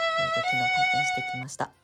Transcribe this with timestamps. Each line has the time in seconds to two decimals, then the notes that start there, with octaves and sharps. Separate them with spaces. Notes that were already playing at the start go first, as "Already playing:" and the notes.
Already playing: E5
0.45 F#5